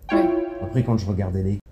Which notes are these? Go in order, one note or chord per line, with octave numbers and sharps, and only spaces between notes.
E4 F4 C#5 G5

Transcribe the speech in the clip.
Ouais. Après, quand je regardais les.